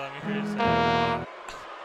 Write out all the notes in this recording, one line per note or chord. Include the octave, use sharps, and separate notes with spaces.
E3 G#3
E2 B2 A#3